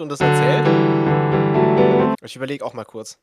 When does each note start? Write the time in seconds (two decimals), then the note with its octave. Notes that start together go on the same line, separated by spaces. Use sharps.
0.20 D3 F#3
0.65 E3 G3
1.06 D3
1.11 E3
1.32 E3 G3
1.54 F#3 A3
1.77 G3 B3
1.91 B3
1.99 A3 C4